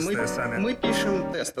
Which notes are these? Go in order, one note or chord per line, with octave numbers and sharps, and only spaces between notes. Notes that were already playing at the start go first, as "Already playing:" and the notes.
F#3 B3 D4
D#3 G3 A#3 C#4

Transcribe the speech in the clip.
Мы, сами? мы пишем тесты.